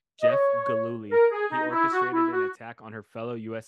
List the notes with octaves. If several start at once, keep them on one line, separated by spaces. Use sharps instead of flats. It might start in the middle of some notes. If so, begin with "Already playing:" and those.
D#5
C#5
A#4
G#4
D#4
E4
F#4
E4
F#4